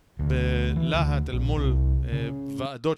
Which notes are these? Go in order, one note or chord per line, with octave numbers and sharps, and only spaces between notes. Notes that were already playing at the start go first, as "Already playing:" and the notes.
D2
E3
D2
A#1
C2
C#3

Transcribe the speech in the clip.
בלהט אל מול uh, ועדות